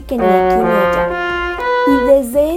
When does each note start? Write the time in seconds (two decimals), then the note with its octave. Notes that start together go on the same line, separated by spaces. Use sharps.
0.20 F#3
0.62 F3
1.11 F4
1.62 B4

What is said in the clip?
que ni aquí ni allá. Y desde